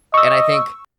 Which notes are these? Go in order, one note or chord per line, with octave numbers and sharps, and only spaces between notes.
D#5 C#6 E6